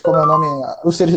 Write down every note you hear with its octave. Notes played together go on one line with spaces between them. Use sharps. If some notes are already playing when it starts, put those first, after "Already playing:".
C5
E6
D6
C6